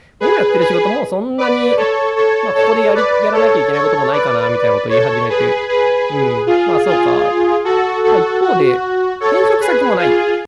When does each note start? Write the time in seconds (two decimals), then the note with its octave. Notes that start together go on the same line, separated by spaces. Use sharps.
0.20 G#4 B4
0.59 G#4 B4
1.38 B4 D5
1.77 A4 C#5
2.16 A4 C#5
2.55 A4 C#5
2.95 B4 D5
3.33 A4 C#5
3.73 A4 C#5
4.12 B4 D5
4.90 A4 C#5
5.29 G#4 B4
5.69 G#4 B4
6.46 F4 G#4
6.86 F4 G#4
7.65 F#4 A4
8.03 F#4 A4
8.42 F#4
9.20 A4 C#5
9.60 G#4 B4
9.98 F4 G#4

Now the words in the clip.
まあ、今やってる仕事もそんなに、まあここでやり、やらなきゃいけないこともないかな、みたいなことを言い始めて、うん、まあそうか、と。まあ一方で、転職先もないって